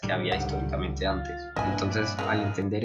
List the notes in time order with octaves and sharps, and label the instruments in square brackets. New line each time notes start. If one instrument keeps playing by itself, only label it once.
[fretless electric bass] A2 F#3 [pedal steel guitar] D3 D#3 G3
[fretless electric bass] C#2 [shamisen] F#5
[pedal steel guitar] F4
[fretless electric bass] G2 A#2 F3 [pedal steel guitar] D4 E4 B4 [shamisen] D#5 G#5
[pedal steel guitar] E4 D5 F#5
[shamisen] C#3 E3 A#3 [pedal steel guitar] G#3 D#5 F5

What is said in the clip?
que había históricamente antes. Entonces, al entender